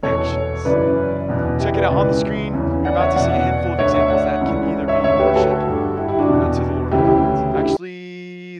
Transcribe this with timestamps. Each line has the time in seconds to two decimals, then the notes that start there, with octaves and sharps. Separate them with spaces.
0.03 E2 B2 A4 C#5
0.65 F#2 C#3 E3 B4 D5
1.29 E2 B2
1.60 E4 G4
1.75 B4 D5
1.91 C#2 C#3 E3 B4 D5
2.54 E2 C#3 E3
2.85 D5 F#5
3.00 C#5 E5
3.16 E2 B2 D5 F#5
3.78 D2 D3 C#5 E5
3.94 C#5 E5
4.10 D5 F#5
4.41 C#2 C#3 E3
4.88 C#5 E5
5.03 D2 D3 C#5 E5
5.19 G4 B4
5.35 F#4 A4
5.67 G2 D3
5.97 E4 G4
6.08 E4 G4
6.19 D4 F#4
6.29 E2 B2
6.92 D2 C#3 E3 E4 G4
7.54 D3 E4 G4